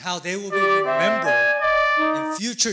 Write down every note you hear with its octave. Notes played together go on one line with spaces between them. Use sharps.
G4 D5
C4 E5
D5 G#5
D5 D#5
D#4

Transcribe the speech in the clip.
how they will be remembered in future